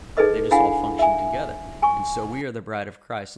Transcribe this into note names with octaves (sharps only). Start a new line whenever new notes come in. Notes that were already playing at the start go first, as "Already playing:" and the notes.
D#4 G#4 A4 B4 D#5 D#6
D4 E4 F5 F#5 G#5 B5
E5 G#5
G#5 C6 C#6